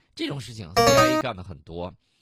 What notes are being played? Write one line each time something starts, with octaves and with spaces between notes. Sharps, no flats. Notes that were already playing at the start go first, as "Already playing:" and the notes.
A#3
C#4
D#4